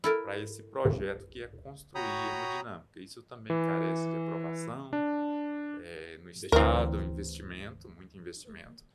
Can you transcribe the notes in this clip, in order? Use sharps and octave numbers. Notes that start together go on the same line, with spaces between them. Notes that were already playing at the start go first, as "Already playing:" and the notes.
E4 A4 A#4
F#4 C#5 G5 A#5 B5 D#6
E3
D4
D2 E3 C4 A#4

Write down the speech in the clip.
para esse projeto que é construir hemodinâmica. Isso também carece de aprovação é, no Estado, investimento, muito investimento.